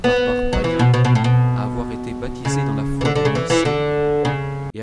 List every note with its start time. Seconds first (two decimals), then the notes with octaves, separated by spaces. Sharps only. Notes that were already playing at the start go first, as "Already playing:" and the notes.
0.04 B3
0.53 F#3
0.64 E3
0.79 B2
0.94 B2
1.05 B2
1.15 A2
1.24 B2
2.45 C#3
3.01 E3
3.05 D3
3.15 D3
3.25 C#3
3.35 E3
3.50 E3
3.65 D3
4.25 C#3